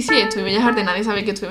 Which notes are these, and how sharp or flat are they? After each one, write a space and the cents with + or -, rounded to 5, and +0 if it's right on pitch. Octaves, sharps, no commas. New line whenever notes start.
A4 +5
A4 -35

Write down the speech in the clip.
sí, estudié Bellas Artes, nadie sabe que estudié